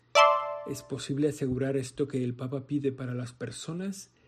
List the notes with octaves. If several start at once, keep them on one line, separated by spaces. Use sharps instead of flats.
D5 E5 A5 C6